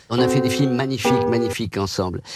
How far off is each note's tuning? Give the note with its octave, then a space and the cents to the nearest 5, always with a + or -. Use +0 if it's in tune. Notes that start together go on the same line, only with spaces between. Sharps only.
C4 -25 F#4 +0 A4 -25
B3 -40 G4 +15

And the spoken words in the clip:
On a fait des films magnifiques, magnifiques ensemble.